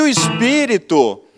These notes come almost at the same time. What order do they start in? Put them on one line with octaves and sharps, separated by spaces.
E3 D#3 A3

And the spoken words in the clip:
o Espírito